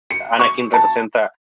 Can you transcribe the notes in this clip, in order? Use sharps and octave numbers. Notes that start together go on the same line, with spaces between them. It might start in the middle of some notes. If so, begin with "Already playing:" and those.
C#7
C#6
A5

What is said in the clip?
Anakin representa